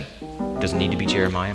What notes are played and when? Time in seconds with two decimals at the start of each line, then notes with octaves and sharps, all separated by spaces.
0.22 D#3
0.39 G3 B3
0.56 C3
0.72 F3 G#3 C4
0.89 A#2
1.05 F#3 B3 D#4 F#4